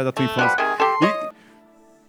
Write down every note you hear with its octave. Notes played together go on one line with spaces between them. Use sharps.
A3
F3 G3 B4 F#5
C3 D#3 G#4
G4 A4 C6
C#5 D#5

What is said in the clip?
é da tua infância. E,